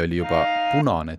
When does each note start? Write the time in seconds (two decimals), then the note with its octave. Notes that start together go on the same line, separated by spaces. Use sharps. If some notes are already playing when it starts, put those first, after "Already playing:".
0.20 D#4 F5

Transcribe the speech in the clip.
oli juba punane